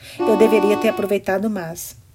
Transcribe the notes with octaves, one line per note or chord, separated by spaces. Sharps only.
D4 F4 F#4